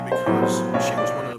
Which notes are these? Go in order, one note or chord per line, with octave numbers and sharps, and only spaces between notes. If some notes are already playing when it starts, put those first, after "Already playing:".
Already playing: B1
C5
A2 F#3 B3
C5
B1 C#5
D5